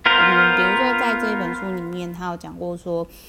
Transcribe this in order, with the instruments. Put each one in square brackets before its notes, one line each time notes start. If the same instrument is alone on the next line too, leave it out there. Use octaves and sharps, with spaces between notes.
[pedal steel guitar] B3 F4 A#4 C5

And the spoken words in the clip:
嗯，比如说在这一本书里面，他有讲过说，